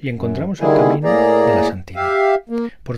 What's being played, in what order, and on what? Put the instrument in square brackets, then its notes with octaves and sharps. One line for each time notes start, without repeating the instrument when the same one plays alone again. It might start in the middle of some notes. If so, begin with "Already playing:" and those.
[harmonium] F#2
D3 D#3 G3 A#3 E4 G#4
A2 A#3 G#4 D5 A#5
G4 E5 F5
A#3